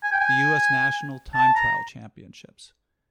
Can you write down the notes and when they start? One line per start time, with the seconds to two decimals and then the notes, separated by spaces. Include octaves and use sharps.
0.04 G#5
0.12 G5
0.20 G#5
1.34 A5
1.56 A#5